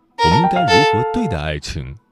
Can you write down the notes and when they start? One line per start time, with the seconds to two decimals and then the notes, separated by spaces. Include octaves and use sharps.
0.19 A#4
0.32 A5
0.44 G5
0.56 F5
0.68 A4